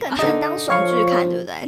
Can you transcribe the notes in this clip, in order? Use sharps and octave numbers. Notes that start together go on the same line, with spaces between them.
D3 D#4
F3 C#5 F5 C#6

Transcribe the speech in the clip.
它可能只能当爽剧看，对不对？